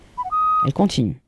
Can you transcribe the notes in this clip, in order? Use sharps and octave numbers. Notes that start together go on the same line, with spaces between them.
B5
F#5
D#6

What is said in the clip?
Elle continue.